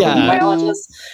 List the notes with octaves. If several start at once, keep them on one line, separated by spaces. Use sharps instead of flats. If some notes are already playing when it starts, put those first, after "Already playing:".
A2
D#3
F2
C3
E3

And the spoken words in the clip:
yeah. biologists.